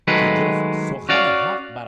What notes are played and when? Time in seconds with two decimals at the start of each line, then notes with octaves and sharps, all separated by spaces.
0.07 D#3 F#3 G#3 A3 B4
1.09 C#4 F#4 D5 F5